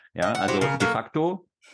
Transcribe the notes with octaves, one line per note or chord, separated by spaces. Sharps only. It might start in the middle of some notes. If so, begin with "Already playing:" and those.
D#5
F#5
E4 F#4 G4 C5
C#3 A#4
F#3 A#3 A4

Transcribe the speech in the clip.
Ja, also de facto